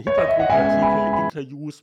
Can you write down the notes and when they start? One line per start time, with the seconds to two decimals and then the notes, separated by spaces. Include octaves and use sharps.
0.07 C#5
0.18 D#5
0.28 E5
0.40 F#5
0.50 C#2 C#3 G#3 B3 E5 G#5
0.82 G#5 B5
1.13 G#5 B5